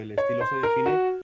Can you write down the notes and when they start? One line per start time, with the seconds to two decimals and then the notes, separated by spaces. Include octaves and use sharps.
0.18 C#5
0.41 C5
0.63 A#4
0.86 F#4